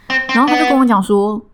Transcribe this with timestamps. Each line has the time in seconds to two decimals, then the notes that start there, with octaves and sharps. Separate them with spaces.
0.10 C4
0.29 C4
0.47 B3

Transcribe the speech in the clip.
然后他就跟我讲说，